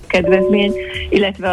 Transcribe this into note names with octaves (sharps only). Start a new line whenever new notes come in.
F#4 D5